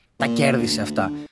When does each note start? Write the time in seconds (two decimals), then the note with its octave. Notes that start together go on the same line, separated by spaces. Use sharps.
0.20 A#2
0.58 D2
0.97 D3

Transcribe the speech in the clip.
τα κέρδισε αυτά;